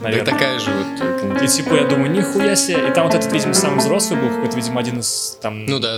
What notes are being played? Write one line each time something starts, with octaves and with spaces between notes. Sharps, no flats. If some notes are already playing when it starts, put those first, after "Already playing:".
Already playing: A#3
D4
C#4
C4
C4
C#4
B3
C4
C#4
C4
C#4
C#4
C4
C#4
C4
A3
G#3
F#3
G3
A3
A#3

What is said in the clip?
да, наверное. такая же вот... э, И типа я думаю, нихуя себе. И там вот этот, видимо, самый взрослый был, какой-то, видимо, один из там Ну да,